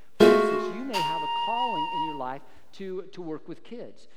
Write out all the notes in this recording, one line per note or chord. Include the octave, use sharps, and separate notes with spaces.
G#3 A3 F4 F#4
A#5